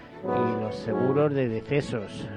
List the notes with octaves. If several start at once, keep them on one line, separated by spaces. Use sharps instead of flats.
G#2 F#3 B3 F#4
G#2 F#3 C#4